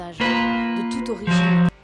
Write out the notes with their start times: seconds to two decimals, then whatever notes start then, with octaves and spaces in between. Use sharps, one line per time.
0.20 A#3 F4 B4
1.27 F3 F#3